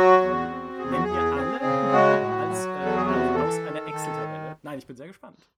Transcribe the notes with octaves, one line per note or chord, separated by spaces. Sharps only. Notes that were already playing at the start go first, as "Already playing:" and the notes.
Already playing: F#3 F#4
E2
C4
E2 G#4
F#4
E2 G#4
C4
C#3
G#3 F#4
A2
F#3
E2
A4
G#4
C3 F#4
E3 A4
D#3
D#3